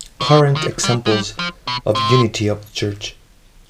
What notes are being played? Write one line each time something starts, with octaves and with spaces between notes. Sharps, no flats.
B2
C3
D#3
G3
G#3
G3
F3
B2
C3